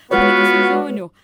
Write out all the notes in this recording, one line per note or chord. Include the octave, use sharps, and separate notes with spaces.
G#3 B3 F4 F#4 B4 C#5